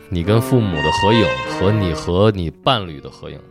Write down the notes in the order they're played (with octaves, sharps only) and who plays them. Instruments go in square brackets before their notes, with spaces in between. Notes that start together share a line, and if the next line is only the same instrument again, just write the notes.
[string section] C3
A#5
C5
D#3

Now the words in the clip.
你跟父母的合影和你和你伴侣的合影。